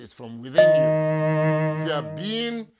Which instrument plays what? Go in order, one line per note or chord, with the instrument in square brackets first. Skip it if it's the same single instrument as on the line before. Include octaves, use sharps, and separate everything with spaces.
[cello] D#3 [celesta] D#5